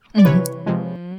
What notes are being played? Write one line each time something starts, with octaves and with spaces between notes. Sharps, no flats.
D5
C3 E3 G3 B4 C#5
C3 F3 G#3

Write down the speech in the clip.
Mm-hmm.